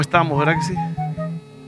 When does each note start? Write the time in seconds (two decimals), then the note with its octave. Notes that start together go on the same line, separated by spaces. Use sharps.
0.14 C#3
0.35 D#3 A#5
0.45 G#5
0.55 E3 A#5
0.71 D#3
0.76 E3 G#5
0.97 D#3 F#5
1.17 E3 D#5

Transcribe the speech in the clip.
estamos, ¿verdad que sí?